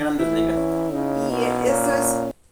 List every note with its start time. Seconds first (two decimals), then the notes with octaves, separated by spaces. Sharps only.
0.19 E3 E4
0.57 C#4
0.93 C#3 D#4
1.30 B2
1.67 A#2 C#4
1.92 C#4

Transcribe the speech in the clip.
grandes ligas. Y esto es,